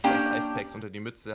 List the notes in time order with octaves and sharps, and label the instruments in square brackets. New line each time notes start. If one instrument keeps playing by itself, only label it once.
[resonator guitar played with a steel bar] A#3 C#4 D4 G4 G5